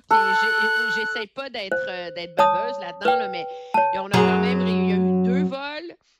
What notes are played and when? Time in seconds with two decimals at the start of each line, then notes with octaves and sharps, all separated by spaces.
0.11 A4 F#6
1.72 C5
2.39 C#5 A5 D#6
3.05 B4 G5
3.74 C#5 A5
4.14 F#2 F#3 G#4